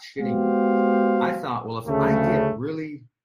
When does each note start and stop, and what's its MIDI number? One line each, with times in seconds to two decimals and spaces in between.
0.20 1.48 56
0.20 1.48 59
0.20 1.48 66
0.20 1.48 67
0.20 1.48 72
0.20 1.48 77
1.87 2.52 38
1.87 2.52 49
1.87 2.52 57